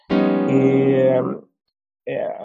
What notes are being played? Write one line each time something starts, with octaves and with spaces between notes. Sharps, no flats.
F3 G3 G#3 B3 C#4 D#4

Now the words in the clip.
E é,